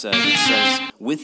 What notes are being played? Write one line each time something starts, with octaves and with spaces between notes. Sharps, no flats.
A#3
D4
G#4
C4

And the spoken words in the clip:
says. It says, with